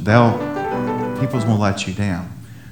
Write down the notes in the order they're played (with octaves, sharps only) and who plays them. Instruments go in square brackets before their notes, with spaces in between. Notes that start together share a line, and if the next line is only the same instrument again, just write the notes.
[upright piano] G1 G2 D3 D4
B3
D4
G4
A4
B1 B2 G3 B4
A4
A4
B4
D5
E3 G3 E5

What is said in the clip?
They'll, people's going to let you down.